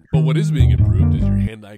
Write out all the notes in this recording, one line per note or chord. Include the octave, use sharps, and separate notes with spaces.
D#3
D#2 B2
D#1 G#2
F2 D3 G3 A#3
G1 G3